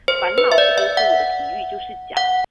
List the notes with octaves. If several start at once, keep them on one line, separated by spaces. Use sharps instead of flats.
C5
B4
E5
D5
E5
F#5
F#5